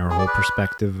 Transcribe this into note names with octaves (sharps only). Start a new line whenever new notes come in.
G#4
D5
B4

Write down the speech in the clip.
our whole perspective